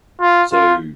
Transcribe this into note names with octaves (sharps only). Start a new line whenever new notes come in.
F4
F4